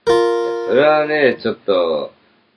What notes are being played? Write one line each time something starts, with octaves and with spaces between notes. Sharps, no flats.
F4 A#4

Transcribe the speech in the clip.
いや、それはね、ちょっと、